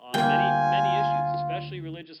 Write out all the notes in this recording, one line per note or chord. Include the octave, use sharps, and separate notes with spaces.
D2 G3 A#3 F4 G5 G#5